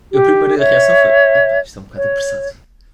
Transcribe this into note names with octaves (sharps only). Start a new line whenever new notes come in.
G4
C#5 E5
C#5